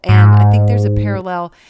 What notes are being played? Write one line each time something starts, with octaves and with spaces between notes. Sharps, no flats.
G#2